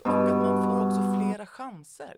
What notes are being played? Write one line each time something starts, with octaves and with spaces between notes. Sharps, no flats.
G2 B2